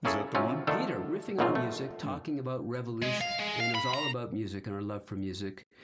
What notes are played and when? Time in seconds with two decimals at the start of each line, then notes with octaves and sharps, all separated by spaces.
0.05 A#3 C#4 E4 G#4 A4
0.35 C3 F#3 C4 C#4 F4
0.67 D3 D#3 F3 A3 D4 A4
1.39 A#1 G#2 B2 F#3 C4 F4
1.55 A3
3.02 G#3
3.21 F5
3.39 G#3
3.60 F5
3.75 B5
3.94 A#5